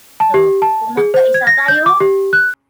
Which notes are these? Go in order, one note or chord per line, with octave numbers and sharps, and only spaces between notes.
A5
G4
A5
G#4
C5
G#6
A#6
G6
D6
G4
F#6